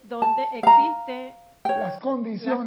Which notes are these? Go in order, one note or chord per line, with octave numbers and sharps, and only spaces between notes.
A5
F5 A#5
C#5 G5